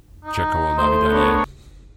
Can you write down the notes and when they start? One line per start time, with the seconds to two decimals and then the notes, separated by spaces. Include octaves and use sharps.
0.25 D#4
0.78 A3 C5
1.08 B3 D4 A#4 C#5